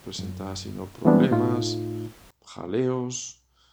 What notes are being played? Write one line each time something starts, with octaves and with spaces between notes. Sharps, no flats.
F#2
E3 G3 G#3 B3 C4 D4
A2 A3 D#4 F4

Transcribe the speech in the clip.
presenta sino problemas, jaleos,